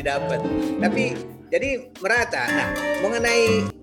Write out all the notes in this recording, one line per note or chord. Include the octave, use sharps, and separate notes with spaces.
C#3 E3 A4 C#5 D#5 A5
C4 C#4 D#4 A4 C5
G#3 A3
C3 B3 E4 F#4 A4 A#4
F#3 C4 D4 G#6 A6
D5 A#5
C#5
F4 C5 C#5
G2 B3 C#6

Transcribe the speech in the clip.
dapat. Tapi jadi merata. Nah mengenai